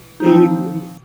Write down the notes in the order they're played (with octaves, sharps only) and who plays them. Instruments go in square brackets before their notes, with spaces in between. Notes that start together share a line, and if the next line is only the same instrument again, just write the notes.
[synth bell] D#4
C4
F3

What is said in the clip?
en,